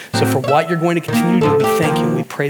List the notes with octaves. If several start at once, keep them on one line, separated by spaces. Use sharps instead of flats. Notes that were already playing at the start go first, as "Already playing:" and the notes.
A2 F#3 C4
C#5 E5
D#3 A#3
G#2 F3 A4
A3 G4
D#3 F3 A#3